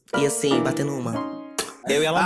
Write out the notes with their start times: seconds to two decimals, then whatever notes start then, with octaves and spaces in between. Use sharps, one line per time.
0.13 A3 A#3 D5 B5 F6
0.51 E3 A#3 D4 D6
1.13 C#4 D#4 C6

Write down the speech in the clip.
E assim, batendo uma. Eu e ela.